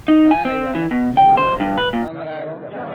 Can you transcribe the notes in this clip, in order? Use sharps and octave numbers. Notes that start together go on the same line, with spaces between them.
D#4
G#5
C4
E3
B2
G5
C5
G2
B4
A#2